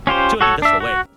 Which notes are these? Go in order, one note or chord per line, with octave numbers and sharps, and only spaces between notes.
C#4 F4 G4 C5
F#4 A4 C#5
D4 E5
F#4